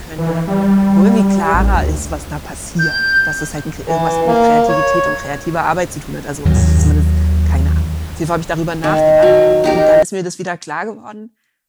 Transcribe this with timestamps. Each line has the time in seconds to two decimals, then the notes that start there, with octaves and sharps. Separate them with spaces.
0.18 E3
0.48 G3
1.54 A1
1.74 D2
2.79 G6
3.88 E3
4.26 A#3
4.68 C#5
6.45 D#2 D#3 F#3
8.84 D#3
9.22 F#3
9.64 D#4 G4 A#4